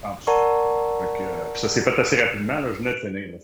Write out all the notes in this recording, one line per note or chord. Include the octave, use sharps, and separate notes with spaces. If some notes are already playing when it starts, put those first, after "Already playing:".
A#4 D5 F#5 A5 A#5 C#6